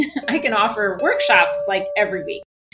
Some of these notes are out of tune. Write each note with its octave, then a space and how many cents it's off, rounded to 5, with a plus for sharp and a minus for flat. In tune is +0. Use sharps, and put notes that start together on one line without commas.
D5 -45
D5 -20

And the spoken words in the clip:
I can offer workshops like every week.